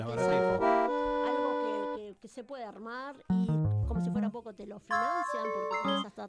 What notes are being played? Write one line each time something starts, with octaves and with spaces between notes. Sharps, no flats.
F#3 A#4
A#3 E4 G4 A#4
D4 B4
F#3
D#3
G#2
C#2
F3
G#3
F5 C6 C#6 E6 G#6 A6
D5
A4
A#5 E6 C7
G3 C#4 C#5 D#6 G7